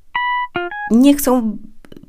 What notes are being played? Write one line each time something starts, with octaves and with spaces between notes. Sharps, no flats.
B5
F4
G#5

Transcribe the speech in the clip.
nie chcą,